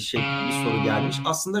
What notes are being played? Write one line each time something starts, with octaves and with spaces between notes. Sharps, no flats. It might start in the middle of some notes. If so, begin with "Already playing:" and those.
C#3